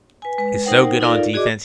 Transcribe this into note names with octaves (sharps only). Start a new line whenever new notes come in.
B4 G#5
G#3 B4
D#4 A#4 C5 F#5 G5
D#4 F4 A4 A#4 D5 F5
F#4 G#4 D5 D#5 D6